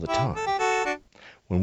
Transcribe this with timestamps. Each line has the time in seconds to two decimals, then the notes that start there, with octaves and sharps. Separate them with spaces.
0.08 E4 G4
0.36 A4
0.47 G4
0.59 F#4 A4
0.85 D4 F#4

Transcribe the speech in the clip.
the time. When